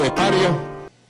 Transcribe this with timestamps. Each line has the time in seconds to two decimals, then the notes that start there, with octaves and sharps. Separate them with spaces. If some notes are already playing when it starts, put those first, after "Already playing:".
Already playing: D#3 G3 F4
0.16 D3 F3 A#3 D#4 G4